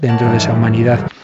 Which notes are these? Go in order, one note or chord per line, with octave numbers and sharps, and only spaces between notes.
A#4 C#5 D5 F#5 A5
F2 G#2 E3 G3
F#1 C2